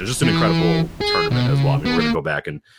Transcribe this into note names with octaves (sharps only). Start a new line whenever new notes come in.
E3
G#4
B2
C#3
B3
A#3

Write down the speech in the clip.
It's just an incredible tournament as well. I mean, we're going to go back and